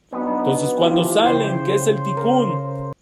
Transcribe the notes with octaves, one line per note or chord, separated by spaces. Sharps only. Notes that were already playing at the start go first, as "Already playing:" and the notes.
F#3 B3 D4 D#4
E3 F3 E4 F4 G4
C#3 E4 C5 G5 C6
A#4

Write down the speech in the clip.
Entonces, cuando salen, que es el tikkun,